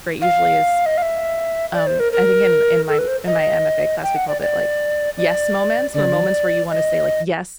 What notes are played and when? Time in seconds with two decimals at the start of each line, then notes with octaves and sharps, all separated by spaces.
0.22 F5
0.86 D#5
0.97 F5
1.02 E5
1.74 D5
1.87 C5
2.00 A#4
2.12 A#4
2.89 A4
2.99 B4
3.08 C5
3.27 D#5
4.03 G5
4.16 F#5
4.29 D5
4.41 D5
5.18 D5
5.94 D5
6.71 D#5